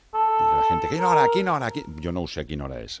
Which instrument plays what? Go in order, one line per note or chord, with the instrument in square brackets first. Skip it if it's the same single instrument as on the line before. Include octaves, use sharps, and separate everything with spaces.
[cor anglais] A4
A#4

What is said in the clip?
y la gente, ¿qué hora? ¿Qué hora? ¿Qué-?". Yo no sé a quién hora es.